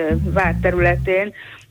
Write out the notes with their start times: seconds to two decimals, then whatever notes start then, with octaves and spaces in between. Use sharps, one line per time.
0.11 D#2 D3 A3
0.22 G3
0.32 F3
0.44 C2 A#2 F3
0.77 C2 C3